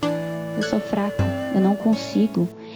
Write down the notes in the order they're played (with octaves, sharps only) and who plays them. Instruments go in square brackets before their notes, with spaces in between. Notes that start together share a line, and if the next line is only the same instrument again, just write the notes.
[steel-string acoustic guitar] E3 [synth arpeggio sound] D4 [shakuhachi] D5
[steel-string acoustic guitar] A4 C#5 [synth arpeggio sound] F#6 G#6
[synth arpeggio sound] G2 [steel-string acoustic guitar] C4
[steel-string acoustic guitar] C#4 C#5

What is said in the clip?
eu sou fraco, eu não consigo,